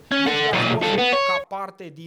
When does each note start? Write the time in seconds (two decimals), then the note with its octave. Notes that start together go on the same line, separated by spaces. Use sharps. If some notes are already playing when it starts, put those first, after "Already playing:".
0.12 C#4
0.27 A4 F#5
0.53 B1 A#2
0.82 G2 A4
0.98 B3
1.13 C#5